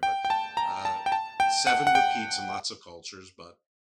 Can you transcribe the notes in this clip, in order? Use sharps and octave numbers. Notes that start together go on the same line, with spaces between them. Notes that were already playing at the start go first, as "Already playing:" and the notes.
G5
G5
A5
A#5
A5
G5
A5
G5
F#5
F#5
G5